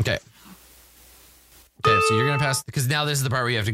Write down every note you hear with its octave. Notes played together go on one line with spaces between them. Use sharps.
A4 D#6